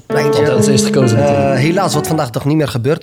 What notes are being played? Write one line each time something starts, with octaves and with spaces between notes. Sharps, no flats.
C#3 A3
G#3
D4 F4
F3
F#2 F#4